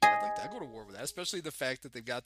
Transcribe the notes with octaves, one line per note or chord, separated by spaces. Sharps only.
G#4 D#5